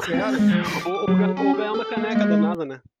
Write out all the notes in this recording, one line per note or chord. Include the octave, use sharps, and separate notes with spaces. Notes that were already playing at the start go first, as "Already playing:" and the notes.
C4
G#3
F3
D7
D6
D6
F#3
C#4
G4
A4
A#3
G#3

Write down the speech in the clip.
Quero. ou, ou, ou ganhar uma caneca da NASA, né?